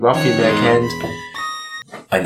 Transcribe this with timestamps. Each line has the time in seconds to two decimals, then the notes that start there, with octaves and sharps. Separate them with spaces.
0.13 D#3 F3 C#4 C#5 F#5
0.46 E1 B3 C6
0.82 B5
1.34 C#6 D#6 A#6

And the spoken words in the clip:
Ruffy mehr Mhm. kennt. Und